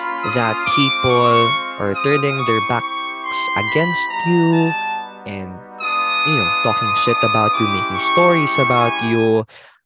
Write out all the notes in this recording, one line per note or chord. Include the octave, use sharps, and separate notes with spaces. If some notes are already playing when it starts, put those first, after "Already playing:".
Already playing: A#3 C#4 F4 B5
D#6
G#3 C4 F4 D6
C#6
D#6
C4 E4 G4 C#6
C#6
C6
B5
G3 B3 D#4 F#4 A#5
A5
G#3 B3 D4 F4 D#6
D#6
G#3 C#4 E4 G4 D6
C#6
G#5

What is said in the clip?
that people are turning their backs against you and you know, talking shit about you, making stories about you,